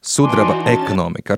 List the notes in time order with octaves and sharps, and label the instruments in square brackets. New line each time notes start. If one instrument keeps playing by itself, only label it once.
[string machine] E3 D#4 F#4 [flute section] D4 G#5 C6
[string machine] C#4 A6 [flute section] A5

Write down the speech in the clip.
sudraba ekonomika.